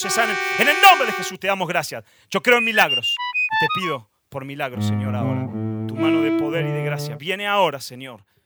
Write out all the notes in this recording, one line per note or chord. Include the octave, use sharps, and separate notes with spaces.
F#4 G4
D#7
A6
F7
F7
B5
D#7
A5
D#6
C#6
G#2
C3
A2
E4
D3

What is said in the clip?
se sanen. En el nombre de Jesús te damos gracias. Yo creo en milagros y te pido por milagros, Señor, ahora. Tu mano de poder y de gracia viene ahora, Señor.